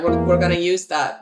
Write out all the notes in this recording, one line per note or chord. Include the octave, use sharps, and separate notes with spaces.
E2 E3 A#3